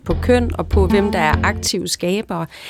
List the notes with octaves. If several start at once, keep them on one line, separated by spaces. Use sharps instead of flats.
E1
D#2
A3
F2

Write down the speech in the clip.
på køn og på, hvem der er aktive skabere